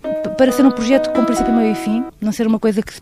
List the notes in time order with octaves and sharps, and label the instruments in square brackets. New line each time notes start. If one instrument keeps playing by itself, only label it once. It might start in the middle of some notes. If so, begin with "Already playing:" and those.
[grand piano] D#4
B3
D#4
E4
F#4